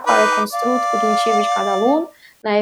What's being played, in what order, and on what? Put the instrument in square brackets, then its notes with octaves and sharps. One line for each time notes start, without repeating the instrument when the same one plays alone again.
[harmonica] D#4 B4 [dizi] D6
[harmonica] D5 [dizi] F5